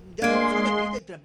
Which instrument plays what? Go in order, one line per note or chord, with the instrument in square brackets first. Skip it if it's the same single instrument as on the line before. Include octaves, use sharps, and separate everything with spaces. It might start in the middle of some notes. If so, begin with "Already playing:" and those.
[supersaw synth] G#3 C6 [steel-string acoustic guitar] A#3 D4 [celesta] F5 G#6 D7